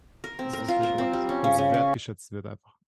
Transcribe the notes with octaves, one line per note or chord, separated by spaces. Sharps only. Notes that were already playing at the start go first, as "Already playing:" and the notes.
A#4
C4
A#4
F4
A#4
C4
G3
C#4
C#3
C#3
C#4